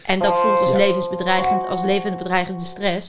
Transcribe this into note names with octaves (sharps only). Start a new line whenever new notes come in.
F3
F#4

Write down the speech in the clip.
En dat voelt als Ja. levensbedreigend, als levensbedreigende stress.